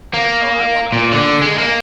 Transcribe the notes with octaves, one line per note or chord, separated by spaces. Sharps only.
A#3
A#2
D3
G#3
A#3